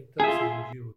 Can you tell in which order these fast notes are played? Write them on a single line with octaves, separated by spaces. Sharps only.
G#4 E5 F4